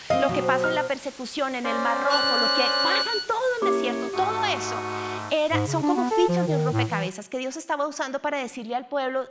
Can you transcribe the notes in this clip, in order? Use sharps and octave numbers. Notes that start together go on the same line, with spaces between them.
C4 C#4 D#5 F5
B2 F#3 G4
C5
F6
C#4 C5 D5
F#6
A#3 C#4 E4 G4 C#5 D6
G#2 A3 F#4 C#6 D#6
G#2
C#3
D4
B3
A4
F3
D#3
A2
E3